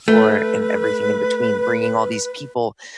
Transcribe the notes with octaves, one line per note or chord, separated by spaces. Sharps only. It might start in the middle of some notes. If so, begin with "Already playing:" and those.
A3 B4